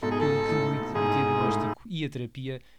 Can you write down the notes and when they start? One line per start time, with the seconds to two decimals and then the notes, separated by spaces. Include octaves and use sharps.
0.02 G#2 B2 A4
0.11 G#4
0.20 A4
0.49 A2
0.94 G#2 G#4
1.41 A2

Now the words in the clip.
pelo que o, o diagnóstico e a terapia